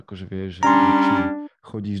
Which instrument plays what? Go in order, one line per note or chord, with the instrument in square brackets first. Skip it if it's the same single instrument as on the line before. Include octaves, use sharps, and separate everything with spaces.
[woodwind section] G3 C#4 [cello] D4 [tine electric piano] A#5 C6